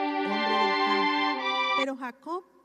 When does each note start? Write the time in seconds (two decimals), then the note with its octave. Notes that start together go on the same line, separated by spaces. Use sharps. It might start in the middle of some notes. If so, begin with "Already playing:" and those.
Already playing: D4 G4
0.33 A5 C6
1.41 C4 G4 B5 D6